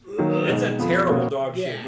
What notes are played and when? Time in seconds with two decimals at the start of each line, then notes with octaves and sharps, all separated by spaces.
0.18 D#3 F#3 A#3 D#4
0.49 B2 G#3 D#4
0.79 F2 F3 B3
1.08 B2 A#3 C#4 F#4